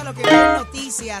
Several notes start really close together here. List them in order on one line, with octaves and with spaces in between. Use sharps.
G#4 D#5 D#4 F5